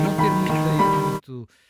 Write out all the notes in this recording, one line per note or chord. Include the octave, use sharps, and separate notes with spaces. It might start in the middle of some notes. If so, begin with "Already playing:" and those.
Already playing: D#3 G#3
D#3 B5
D#3
G3 B5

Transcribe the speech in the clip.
Não ter muita, muito